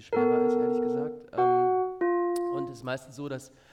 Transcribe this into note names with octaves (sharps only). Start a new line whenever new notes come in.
B3 A4 A#4
F#4 F#5
F4